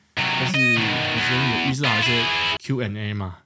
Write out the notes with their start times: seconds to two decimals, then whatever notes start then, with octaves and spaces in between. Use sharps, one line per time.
0.18 C3 F#3
0.54 D#5
0.76 B2 D#3
1.17 E2
1.85 B3 F4
2.03 E4 G#4